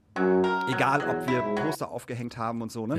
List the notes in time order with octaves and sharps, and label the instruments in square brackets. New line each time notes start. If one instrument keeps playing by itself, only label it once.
[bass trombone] F#2 [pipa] F#3
[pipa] A#4
F#3
[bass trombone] E2 [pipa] F#3
[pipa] E4
[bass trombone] G#2
[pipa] F#3